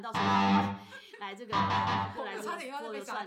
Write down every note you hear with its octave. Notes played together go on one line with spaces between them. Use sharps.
G2
G2
G2
G2